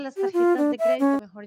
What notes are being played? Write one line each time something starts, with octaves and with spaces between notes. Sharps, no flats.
G4
F4
D4
E5
C#4